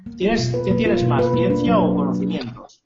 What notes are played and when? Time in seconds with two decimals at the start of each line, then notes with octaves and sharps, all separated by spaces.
0.06 A#3
0.23 F4
0.39 B2
0.54 B4
0.71 A#3
0.86 F4
1.02 B2
1.19 B4
1.34 A#3
1.50 D4
1.67 F#3
1.83 F#3
1.99 A#3
2.15 D4